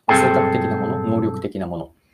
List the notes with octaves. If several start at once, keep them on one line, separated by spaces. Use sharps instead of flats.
B1 G2 C4 G#4 A4 G5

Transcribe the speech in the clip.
まあ、性格的なもの、能力的なもの、ま